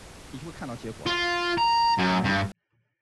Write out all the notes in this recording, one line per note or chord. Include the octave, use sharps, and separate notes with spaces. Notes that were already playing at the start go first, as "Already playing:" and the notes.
F4
A#5
F#2
G2